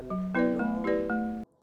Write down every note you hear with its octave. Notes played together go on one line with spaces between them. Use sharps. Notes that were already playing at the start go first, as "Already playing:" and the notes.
F#3
B3 E4 B4 D5
A3
E4 G4 B4 D5
A3